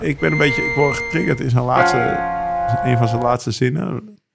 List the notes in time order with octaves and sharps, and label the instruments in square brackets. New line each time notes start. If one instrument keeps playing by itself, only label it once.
[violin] A#3 C7
[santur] F3 C#4 F5 F#5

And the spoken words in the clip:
Ik ben een beetje, ik word getriggerd in zijn laatste, een van zijn laatste zinnen.